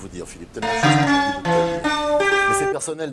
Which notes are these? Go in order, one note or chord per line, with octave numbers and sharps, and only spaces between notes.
A3
C#3
C#4
E3
D4
G4
G4